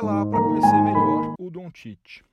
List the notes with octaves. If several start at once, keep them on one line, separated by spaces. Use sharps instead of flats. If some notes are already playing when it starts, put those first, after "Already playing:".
G#2
D#3 A#3 A#5
G#2 G#5
D#3 A#3 B5